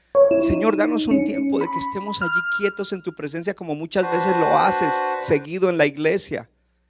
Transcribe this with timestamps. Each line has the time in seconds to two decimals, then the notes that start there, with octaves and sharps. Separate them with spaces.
0.15 C#5
0.31 E4
0.50 D#4
1.11 C#4
1.61 B5
2.22 F6
4.02 D4 F#4 B4 C5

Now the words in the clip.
Señor, danos un tiempo de que estemos allí quietos en tu presencia como muchas veces lo haces seguido en la iglesia.